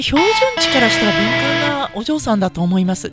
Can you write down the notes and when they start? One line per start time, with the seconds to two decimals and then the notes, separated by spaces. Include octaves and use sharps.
0.16 C2 A4
0.57 B1 E4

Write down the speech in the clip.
標準値からしたら敏感なお嬢さんだと思います。